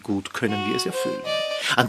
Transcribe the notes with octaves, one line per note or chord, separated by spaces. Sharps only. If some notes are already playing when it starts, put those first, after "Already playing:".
F#4
C5
D5 D#5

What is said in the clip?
gut können wir es erfüllen? An